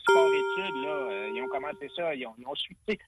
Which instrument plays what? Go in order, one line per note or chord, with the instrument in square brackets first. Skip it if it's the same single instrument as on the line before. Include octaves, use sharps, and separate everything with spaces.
[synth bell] G4 A#5 F6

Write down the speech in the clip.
sport-études, là, euh, ils ont commencé ça, ils ont, ils ont suivi.